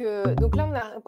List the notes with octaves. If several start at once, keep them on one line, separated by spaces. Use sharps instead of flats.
B2
C#2
G2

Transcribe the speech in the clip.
euh, donc là, on a